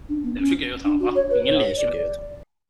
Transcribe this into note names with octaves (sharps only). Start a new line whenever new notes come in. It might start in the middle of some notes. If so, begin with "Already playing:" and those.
D4
B3
C#4
D4
F#4
C#5
B4
C#5
D5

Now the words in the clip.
Er jo ikke gøy å tape. Ingen Det er liker ikke det. gøy å tape.